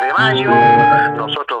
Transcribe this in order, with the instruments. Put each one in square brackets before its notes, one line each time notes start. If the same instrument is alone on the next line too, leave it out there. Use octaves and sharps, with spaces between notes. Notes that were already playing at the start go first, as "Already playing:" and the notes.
Already playing: [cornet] G5
[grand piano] C3
C3
[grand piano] A#2 [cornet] G#5
[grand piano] D3
[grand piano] D3 [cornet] G#5
[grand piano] D3